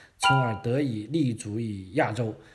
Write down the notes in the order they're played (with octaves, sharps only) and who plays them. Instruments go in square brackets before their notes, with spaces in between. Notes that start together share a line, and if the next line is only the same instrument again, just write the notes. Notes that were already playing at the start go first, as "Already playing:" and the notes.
[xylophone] G5 B5 F6 F7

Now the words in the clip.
从而得以立足于亚洲